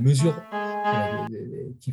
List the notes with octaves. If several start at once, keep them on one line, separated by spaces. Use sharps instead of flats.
A3
G#3
G#3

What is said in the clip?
mesure qu'il